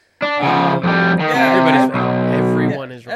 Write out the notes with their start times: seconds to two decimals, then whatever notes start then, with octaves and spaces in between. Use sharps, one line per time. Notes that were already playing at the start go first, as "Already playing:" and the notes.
0.22 D4
0.43 C#3 F3
0.83 F2 G3
1.20 D#3
1.35 C3
1.94 B1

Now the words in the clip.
um yeah Everybody's I- wrong. Everyone yeah, is wrong.